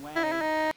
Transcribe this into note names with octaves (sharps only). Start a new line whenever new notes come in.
E4
D#4
E4
D#4